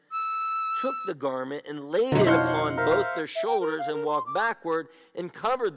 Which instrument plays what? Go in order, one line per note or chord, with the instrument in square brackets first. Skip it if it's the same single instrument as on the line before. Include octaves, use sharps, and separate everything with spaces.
[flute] E6
[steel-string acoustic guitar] F2 B2 D#4 [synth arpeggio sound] D3 F#3 [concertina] F4 E5 A#5
[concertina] D4 C5 C#5 [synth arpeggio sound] E4 [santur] F5 F#5 C6
[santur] A#4 [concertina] C5 E5 F5
[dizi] E5
G5
A#4
F5
A#4
C6
D6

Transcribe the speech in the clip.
took the garment and laid it upon both their shoulders and walked backward and covered